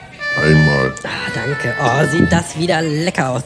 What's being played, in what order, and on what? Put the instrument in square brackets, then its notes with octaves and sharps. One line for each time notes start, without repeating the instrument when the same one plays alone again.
[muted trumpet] D5
B4
A4